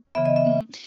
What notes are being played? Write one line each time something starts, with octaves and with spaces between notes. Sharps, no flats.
C#3 E3 B3 E5
D#5
E5